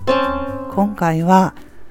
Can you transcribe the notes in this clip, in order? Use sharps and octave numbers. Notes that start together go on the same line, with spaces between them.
C4 C#4 A5